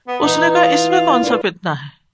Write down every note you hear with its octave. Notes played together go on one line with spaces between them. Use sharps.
B3
E3 D#4
F4
F4
D4 B4